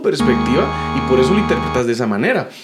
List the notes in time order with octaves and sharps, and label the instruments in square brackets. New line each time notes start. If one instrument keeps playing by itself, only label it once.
[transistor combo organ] D#2 G#4 C#6 [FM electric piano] G#3 A#3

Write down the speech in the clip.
perspectiva y por eso lo interpretas de esa manera.